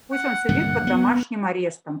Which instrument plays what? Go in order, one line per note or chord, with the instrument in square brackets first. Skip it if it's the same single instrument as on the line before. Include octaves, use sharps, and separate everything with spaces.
[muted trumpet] F#5
[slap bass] G2 D3 A#3 [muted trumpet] F#5
[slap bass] B3